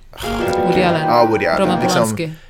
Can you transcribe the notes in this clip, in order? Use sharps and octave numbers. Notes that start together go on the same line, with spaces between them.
A#3 G#4 F5
B2 F3 G3 A5
D#3 A#3
D#4 G4 B4 C5
G4
C3 D#3 A#3 B3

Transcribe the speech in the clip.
Herregud. Woody Allen. Ja, Woody Allen. Roman Polanski.